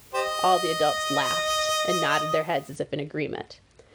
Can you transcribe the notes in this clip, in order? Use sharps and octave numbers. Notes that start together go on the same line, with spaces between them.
G4 C5 D#5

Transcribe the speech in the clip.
All the adults laughed and nodded their heads as if in agreement.